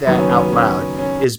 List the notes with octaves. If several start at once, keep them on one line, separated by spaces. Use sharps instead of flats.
F#1 F#2 D#3 F#3 B3
C#4
B3
C#4
C#4